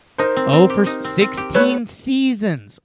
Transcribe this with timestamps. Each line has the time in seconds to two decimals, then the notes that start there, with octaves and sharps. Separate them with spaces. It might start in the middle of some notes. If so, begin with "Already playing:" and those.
0.18 D#4 A#4 C5
0.36 C4
0.53 C4
0.70 G4
0.86 D#4
1.04 C4
1.21 C4
1.37 G4
1.54 A3 B4 C#5